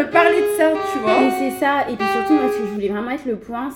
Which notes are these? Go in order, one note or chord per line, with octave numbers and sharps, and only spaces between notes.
G#4
G4
F#4
G4
G#4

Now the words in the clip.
me parler de ça, tu vois. Mais c'est ça, et puis surtout, moi, ce que je voulais vraiment mettre le point,